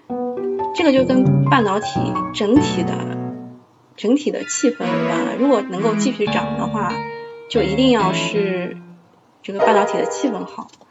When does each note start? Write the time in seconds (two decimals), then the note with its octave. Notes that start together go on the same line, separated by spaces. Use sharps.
0.10 B3
0.37 G4
0.59 A5
0.78 D7
0.97 F1
1.10 G3
1.25 C#3
1.46 C6
1.59 G#6
1.82 G5
1.95 B1
2.15 C#6
2.56 B2 F#3 A3 A4
4.37 F6 A6 B6 D#7
4.79 E3 A#3 B3 E4 B4 C#5
5.35 C4
5.75 E3 G#3 D7
6.27 D2 A3 A#3 D5 G#5
6.90 A#4
7.54 D#2 C4 C#4 F5
7.99 E3 F3 A3 C#4 D#4 E4
8.36 F3
9.59 G4 G#4 A#4 B4 D#5 F5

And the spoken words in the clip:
这个就跟半导体整体的整体的气氛有关了。如果能够继续涨的话，就一定要是这个半导体的气氛好，